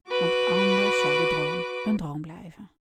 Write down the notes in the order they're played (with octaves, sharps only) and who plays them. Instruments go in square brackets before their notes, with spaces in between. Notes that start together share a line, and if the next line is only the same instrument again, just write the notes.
[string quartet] F#4 B4 D6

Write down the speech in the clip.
want anders zal de droom een droom blijven.